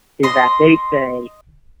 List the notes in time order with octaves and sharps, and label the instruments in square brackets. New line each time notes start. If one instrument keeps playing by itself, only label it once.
[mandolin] D#5 C6